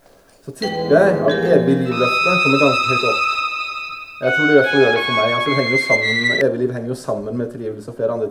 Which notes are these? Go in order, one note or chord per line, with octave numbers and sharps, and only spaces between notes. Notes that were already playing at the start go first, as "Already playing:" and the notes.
A1 E2 G#2 B4 G5
F3 G4 A#4
D#6 E6
F#5
G#5
C#6
C7
B6